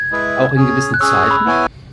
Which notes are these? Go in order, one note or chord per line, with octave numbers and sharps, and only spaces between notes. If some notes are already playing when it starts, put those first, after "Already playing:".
Already playing: G#6
G#3 E4 G#4 B4 E5
C#4 G#4 C#5
F#6
C#4 G#4 C#5 E6
E6
B5
B3 E4 C#5 G#5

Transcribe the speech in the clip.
auch in gewissen Zeiten.